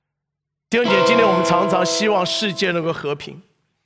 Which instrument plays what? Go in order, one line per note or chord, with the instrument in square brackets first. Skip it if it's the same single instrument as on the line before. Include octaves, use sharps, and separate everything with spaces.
[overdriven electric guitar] E4 C5 [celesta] B4 A#5 F6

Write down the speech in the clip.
弟兄姐，今天我们常常希望世界能够和平，